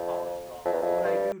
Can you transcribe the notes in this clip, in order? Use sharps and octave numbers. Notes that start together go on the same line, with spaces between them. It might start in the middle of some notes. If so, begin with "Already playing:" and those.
Already playing: F2
F2
E2
F2
G2